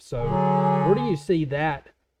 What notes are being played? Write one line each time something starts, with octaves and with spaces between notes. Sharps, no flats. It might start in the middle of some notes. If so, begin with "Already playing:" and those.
D3 F#3 G#4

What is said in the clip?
So, where do you see that